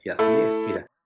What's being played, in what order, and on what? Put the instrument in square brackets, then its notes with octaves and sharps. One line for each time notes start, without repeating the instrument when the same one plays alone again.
[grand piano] A3 E4 A4